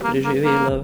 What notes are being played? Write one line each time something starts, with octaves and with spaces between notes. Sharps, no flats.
A#3
A#3
A#3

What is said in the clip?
preživela.